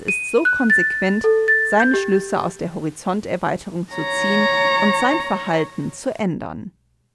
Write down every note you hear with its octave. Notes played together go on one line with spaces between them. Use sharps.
D#7
F#6
A6
A4
A6
G6
G4
C#5 A#5